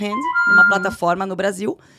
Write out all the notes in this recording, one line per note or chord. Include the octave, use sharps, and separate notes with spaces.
C6
B5
F6